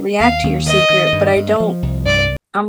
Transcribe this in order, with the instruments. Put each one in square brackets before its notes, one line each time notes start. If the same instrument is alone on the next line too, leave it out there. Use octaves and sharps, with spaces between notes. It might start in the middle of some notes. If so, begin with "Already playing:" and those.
[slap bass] D#2 [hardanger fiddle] F5
[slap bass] D#2
[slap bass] D#3 [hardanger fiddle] D#5
[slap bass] D#3
G2
G2
F3
C2
[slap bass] G2 [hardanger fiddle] D5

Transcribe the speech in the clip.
react to your secret, but I don't. I'm